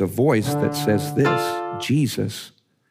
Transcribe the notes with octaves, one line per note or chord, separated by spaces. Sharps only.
D3
F4 A4 D5 F5